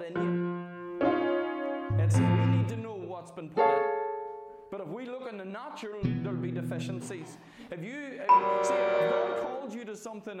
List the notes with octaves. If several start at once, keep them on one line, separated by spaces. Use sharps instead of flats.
F3
C#4 D#4 F4
G#2
F2 A2
G#4 A4 C#5 F5
B2 D#3 E3 B3
A#2 F#3 G3 B5